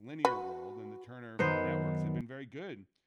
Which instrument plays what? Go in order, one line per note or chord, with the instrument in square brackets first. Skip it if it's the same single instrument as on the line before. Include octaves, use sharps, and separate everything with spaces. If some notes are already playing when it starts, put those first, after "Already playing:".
[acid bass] F#4 [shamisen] B4
[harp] F#2 D#3 [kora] B3 C5 [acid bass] D#4